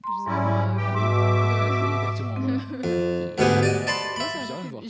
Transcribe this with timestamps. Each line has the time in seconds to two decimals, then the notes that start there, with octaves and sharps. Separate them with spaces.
0.04 A#5 C6
0.26 G#2 F#3 G3 C#4 E4
0.77 E3 G4 G5
0.95 G#2 B2 E5 D6
2.36 C4
2.84 F2
3.38 D2 G#2 B2 B3 G4 G#4
3.63 D5 D#5
3.87 D5 A5 B5 C6
4.16 E5 B5